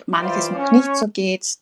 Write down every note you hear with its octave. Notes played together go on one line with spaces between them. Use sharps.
E3 E4 F4 G4 C5 D5
C#4 C#5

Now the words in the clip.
manches noch nicht so geht.